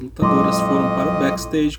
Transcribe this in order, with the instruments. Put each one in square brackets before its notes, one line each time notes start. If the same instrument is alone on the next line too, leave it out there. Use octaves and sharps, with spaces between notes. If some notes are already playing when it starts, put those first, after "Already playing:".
[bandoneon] F2 D#5 [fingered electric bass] A#2 F#3 G#3 [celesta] E4 C6 D6